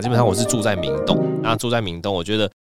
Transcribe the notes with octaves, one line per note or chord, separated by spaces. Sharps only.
F#5
A#2 G3 D#5
D#5
D5
D#5
A#4
C5
D5
C3 D#3 F#3 D#5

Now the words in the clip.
基本上我是住在明洞，那住在明洞，我觉得。